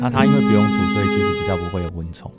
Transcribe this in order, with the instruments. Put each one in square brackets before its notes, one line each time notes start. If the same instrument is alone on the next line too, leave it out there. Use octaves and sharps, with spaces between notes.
[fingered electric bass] C3 G#3 [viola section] G#4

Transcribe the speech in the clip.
那它因为不用土，所以其实比较不会有蚊虫。